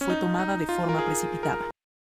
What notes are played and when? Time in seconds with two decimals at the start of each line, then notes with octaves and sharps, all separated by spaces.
0.01 C#4
0.10 D#4
0.39 D#4
0.69 F4
0.89 A#4
0.99 G#4
1.43 A#4